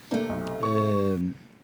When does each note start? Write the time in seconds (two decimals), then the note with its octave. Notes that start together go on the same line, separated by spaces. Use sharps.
0.11 C3 A3 A#3 D4
0.29 B1
0.63 C#6